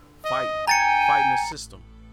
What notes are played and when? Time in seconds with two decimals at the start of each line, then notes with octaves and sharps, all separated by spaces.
0.25 D#5
0.67 G5 G#5 A#5 A6 C#7